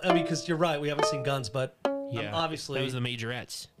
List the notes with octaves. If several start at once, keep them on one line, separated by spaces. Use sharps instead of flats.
E4 F4 D5
A4 D#5
C#4